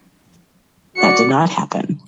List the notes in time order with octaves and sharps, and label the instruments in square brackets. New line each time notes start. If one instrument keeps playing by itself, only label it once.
[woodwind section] F#4 [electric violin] D5 C#7